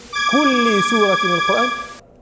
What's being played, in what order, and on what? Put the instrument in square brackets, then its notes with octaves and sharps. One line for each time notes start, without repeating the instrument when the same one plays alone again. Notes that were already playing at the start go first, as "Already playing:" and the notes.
[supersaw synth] D6 G#6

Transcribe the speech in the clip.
كل سورة من القرآن